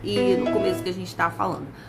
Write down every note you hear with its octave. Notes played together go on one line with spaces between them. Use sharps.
B3
E4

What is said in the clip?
e no começo que a gente tá falando.